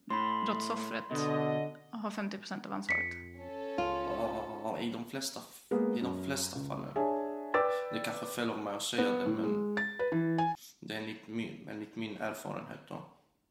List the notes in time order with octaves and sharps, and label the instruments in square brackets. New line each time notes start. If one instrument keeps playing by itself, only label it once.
[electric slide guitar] A2 [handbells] B5 C6
[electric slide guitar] B2 [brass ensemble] D3 D#5
[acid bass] F2 [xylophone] B6 C#7
[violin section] C#4 A4
[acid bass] C#2 [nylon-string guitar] F4
[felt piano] G#3 A#3 B3
F#2
C#2
D4 G#4 C#5 E5 G#5 A5
B4 D5 G5 D6 E6 A6
B3
A2
G#3
A6
B4
E3
G#5